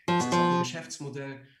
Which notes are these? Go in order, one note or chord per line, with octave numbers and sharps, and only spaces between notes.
F3
B2
F3